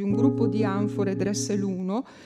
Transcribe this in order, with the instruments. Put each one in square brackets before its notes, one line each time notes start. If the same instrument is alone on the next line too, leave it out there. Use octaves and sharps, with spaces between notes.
[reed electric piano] A#2 B3 C#4 G#4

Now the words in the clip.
un gruppo di anfore Dressel 1